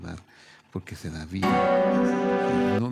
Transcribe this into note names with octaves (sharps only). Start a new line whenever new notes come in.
F#3 G3 B3 C#4 F#4